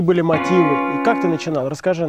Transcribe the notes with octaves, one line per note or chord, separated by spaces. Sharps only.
C#4 F4 B4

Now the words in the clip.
были мотивы, и как ты начинал? Расскажи